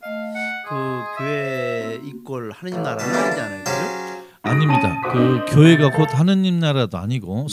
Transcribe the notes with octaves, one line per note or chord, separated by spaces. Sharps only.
A3 D#5 F5
F#5
G#4 D#5 C6
E5
C5
A#3 C4 F#4
A1
B2 G3 B4 A5
D3 E3 G3 A#3 C#4 D4
D4
F#3 C#4 G4 G#4 C5 F5
G#2 F#4 D#6 A#6 D7
C#4 A5 D#7
B1 F#4 C5 D6 D#6 B6
A#3 C4 D4 D#4
C3 A6
A#3 A4 F5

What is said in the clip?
그 교회 이꼴 하느님 나라는 아니잖아요, 그죠? 아닙니다. 그 교회가 곧 하느님 나라도 아니고 네.